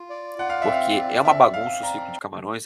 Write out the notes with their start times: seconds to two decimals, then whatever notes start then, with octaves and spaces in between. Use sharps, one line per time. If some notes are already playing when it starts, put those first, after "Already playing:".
Already playing: F4
0.10 D5
0.39 F4 F#5
0.50 F5
0.62 E5
0.67 C4
0.74 F5
0.96 D5
1.25 C4 E5
1.54 C4 F5
1.82 D5 A#5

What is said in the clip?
porque é uma bagunça o ciclo de Camarões.